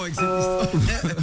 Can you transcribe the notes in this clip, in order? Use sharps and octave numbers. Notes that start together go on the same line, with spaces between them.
F#3 E6 D#7